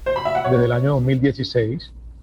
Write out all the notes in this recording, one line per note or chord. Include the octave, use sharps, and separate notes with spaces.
C5
B5
E5
F#5
C#5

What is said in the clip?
desde el año 2016,